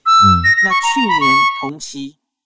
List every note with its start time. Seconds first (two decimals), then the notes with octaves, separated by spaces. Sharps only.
0.06 E6
0.44 A#6
0.57 A#6
0.70 C#6
0.83 A#5
0.96 A#5
1.08 B5
1.21 C#6